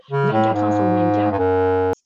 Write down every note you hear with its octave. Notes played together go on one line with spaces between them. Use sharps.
C#3
A2
G#2
G2
F#2